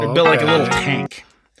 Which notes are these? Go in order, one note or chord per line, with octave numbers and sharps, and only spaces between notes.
A#3 G4 A4
G#4 A#4
F#3
G#4 A#4
C#3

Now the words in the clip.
they're built like a little tank.